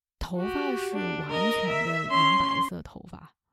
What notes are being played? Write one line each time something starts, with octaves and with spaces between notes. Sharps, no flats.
F#4 G4
D4
A#4 D#5
E5
C#4 C6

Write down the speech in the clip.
头发是完全的银白色头发，